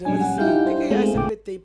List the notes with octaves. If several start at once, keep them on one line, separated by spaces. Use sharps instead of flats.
A#2 F#3 G3 C#4 D4 G#5
G3 F#5
D#4 E4 G4 F5 G6
D4 C5
G#3 A3 B3 C4 F4 G#4
A#1 A#2 D3 G5 D6